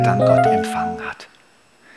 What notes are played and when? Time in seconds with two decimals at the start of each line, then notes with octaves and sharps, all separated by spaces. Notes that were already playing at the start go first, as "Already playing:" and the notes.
Already playing: B2 G#3 F5
0.20 C4 D#5
0.29 E5
0.38 F5
0.45 A3 F#5